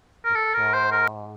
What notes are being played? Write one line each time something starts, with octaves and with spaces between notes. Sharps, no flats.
A#4
A4
A#4
C5
A#4